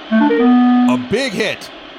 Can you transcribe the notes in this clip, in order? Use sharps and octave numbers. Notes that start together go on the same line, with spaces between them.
A3
D4
A#4
B3